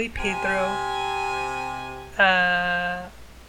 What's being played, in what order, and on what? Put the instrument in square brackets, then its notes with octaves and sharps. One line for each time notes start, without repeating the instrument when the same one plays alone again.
[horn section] C3 G#5